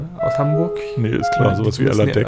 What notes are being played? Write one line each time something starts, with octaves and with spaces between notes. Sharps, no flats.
E5
G#4
F5